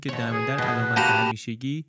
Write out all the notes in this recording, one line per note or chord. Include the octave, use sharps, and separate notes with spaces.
B2 C#5
G#4
B2 B3 F#5
A#3 F#4 G4 A5 B5 E7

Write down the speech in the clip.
که دم در علامت همیشگی